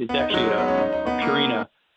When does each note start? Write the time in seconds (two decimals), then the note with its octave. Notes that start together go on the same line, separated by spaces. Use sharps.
0.09 B3
0.19 D#4
0.30 G#3
0.34 F#3
0.49 G#3
0.58 B3
0.68 C#4
0.78 D#4
0.93 D#4
1.06 B3
1.22 A#3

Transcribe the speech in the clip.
It's actually a, a, a Purina